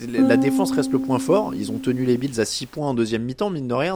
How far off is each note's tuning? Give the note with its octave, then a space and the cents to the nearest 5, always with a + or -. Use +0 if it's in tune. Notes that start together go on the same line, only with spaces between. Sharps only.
C4 +25